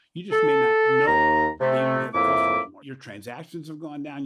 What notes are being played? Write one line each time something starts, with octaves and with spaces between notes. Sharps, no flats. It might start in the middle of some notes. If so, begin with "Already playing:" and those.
A4
D#2 A#5
C3 A3
F2 A2 A#3 E4 E5 D6